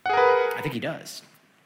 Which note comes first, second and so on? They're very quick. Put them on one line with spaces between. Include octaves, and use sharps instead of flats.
F#5 G#4 A#4 B4